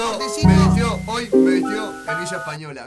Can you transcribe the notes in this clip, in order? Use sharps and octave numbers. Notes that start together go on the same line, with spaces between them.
G#4 E5 C6
B1 F#2 D#3 F#3 F#5 A#5
C7
C4 D#4 G4 A#4 C5
G5 E6 F#6
E5 A5 D#6 F#6